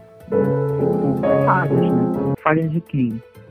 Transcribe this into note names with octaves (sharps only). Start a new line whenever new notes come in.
C#3 A4 B4
F3 G#3 C4
C#3 C#5 D#5
F3 G#3 C4
C#3